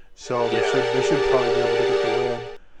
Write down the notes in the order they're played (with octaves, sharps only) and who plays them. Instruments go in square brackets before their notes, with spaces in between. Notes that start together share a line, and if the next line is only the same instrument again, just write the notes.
[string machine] G4 G#4 A#4 D5 F#5 A5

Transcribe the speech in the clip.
So they Yeah. should they should probably be able to get the win.